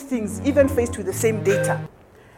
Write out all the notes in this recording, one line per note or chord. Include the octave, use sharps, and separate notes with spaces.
F#2 A3
E2 D#4 C6
A2 D#3
C5